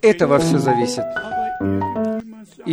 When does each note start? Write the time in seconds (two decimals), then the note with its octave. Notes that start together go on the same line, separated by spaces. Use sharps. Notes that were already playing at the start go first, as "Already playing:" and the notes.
0.22 B3
0.38 E3
0.51 C#3
0.68 G#5
0.81 B3
0.97 E5
1.16 F#6
1.31 F#5
1.60 G2
1.81 A#5
1.95 A3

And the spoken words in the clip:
этого все зависит. И